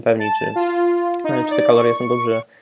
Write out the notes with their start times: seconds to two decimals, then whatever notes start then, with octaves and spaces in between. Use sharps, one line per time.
0.19 A5
0.56 F4
1.24 D#4
1.51 D5
1.75 C#6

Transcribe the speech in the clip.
pewni, czy, czy te kalorie są dobrze